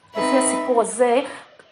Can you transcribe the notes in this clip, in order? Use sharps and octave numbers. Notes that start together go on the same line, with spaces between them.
C4 D#4 B4 E5